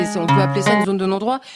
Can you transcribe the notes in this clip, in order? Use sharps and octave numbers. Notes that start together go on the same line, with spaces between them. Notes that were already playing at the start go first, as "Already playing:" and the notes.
Already playing: G#3
C#3
G#3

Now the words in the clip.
on peut appeler ça une zone de non-droit,